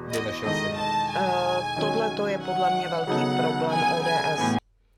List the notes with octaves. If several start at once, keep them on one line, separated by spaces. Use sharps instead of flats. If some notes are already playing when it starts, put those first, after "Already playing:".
Already playing: E2 B2
D#5
D#3 G#3 D#4 A4 D#5
A5
G#5
D#3 F#3 C#4 G#4
F#5
C#3 F#3 B3 D#4 A4 F#5
G#5
G#5
A2 E3 B3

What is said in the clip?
by nešel sedět. Uh, Tohle to je podle mě velký problém ODS